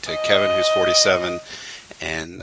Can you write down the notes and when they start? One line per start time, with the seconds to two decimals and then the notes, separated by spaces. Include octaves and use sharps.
0.13 D#5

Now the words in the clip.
to Kevin who's 47, and